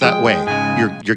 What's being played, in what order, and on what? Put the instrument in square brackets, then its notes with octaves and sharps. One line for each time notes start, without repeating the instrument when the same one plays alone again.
[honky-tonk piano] F3 G#4 D#6 [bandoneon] G#3 [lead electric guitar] G5
[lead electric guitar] G#2 C#3 [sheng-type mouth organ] G#5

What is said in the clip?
that way. You're you're